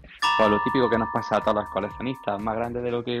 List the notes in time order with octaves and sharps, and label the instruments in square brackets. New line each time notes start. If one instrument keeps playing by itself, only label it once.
[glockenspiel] A#5 B5 D6 A6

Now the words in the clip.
pues lo típico que nos pasa a todos los coleccionistas, más grande de lo que